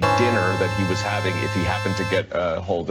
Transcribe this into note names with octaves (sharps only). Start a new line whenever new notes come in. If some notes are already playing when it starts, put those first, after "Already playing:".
G#2 E3 C#4 D4 C5 A5 E6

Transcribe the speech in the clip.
dinner that he was having if he happened to get a hold